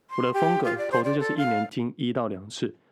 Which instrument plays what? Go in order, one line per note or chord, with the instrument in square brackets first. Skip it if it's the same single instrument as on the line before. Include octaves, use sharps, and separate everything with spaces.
[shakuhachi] C6
G4
F4
D5
C5
D5
A4
F5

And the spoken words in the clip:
我的风格，投资就是一年进一到两次。